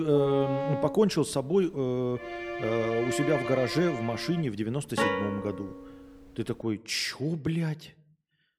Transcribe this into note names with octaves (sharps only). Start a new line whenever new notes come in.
C#4
F4 D5
C#4 A#4 B4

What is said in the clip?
э, покончил с собой э, э, у себя в гараже в машине в 97 году. Ты такой, чё, блядь?